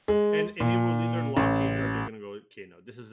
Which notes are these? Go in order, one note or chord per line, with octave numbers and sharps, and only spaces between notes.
G#3
A#2
A1